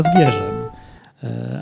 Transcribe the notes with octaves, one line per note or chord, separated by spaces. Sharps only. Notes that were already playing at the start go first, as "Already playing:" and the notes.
F5
F#5
A4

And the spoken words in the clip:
Zgierzem. E,